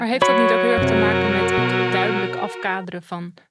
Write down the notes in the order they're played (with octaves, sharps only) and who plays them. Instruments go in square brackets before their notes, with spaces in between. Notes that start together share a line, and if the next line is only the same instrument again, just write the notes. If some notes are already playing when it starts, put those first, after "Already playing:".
[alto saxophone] F#3 [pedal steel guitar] C#5 B5
[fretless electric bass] F#2 C3 [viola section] F#4 A#4
[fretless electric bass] B2